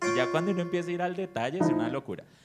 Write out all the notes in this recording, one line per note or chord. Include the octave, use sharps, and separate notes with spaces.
F4 C#5 G5
F3 D#4 E4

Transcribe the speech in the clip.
Y ya cuando uno empieza a ir al detalle es una locura.